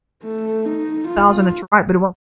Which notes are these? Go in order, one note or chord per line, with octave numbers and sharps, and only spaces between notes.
A3
D#4
F4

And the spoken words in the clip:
thousand at your right, but it won't